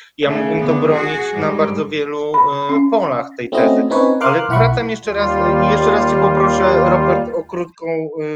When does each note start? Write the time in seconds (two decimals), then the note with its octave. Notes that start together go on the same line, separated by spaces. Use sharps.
0.25 C#3 A3
0.59 D3 B3
0.89 F#4 G#4
1.33 G#2 G3
2.34 B5
2.69 C#4
3.52 A3 C4 C#4 E4 F#4 D#5
3.90 C4 C#4 D#4 B4 C#5
4.20 A#4 F5 C6 D6 F6 F#6
4.49 B1 E4 F#5 B5 C#6
5.04 D#2 G3 F4